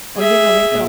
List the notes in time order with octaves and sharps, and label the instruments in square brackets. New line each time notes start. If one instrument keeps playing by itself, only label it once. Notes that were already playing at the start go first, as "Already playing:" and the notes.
[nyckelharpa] G#4 E5